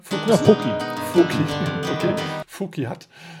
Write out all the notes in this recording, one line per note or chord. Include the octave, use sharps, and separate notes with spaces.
D#3 G#3 D4
B2
B3 D#4
B2
B3 D#4
G2
D3 G3 D4
G2
D3 G3 D4
F2
D#3 G3 B3
F2
D#3 G3 B3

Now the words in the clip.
Fokus? Ja, Foki. Foki, okay. Ja. Foki hat.